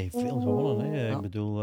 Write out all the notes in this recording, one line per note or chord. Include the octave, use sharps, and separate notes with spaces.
B3
G#3